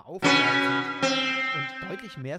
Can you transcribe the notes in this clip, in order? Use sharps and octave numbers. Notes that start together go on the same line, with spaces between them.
B2 C#4 B4
C4